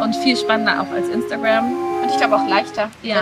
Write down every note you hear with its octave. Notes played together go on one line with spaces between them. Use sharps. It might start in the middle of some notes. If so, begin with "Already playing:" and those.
Already playing: C#4 F5
F4
G#4
C#4
C#4
F4
G#4
C#4
F5
C#4 G5
F4
G#4
C#4
E4
G#4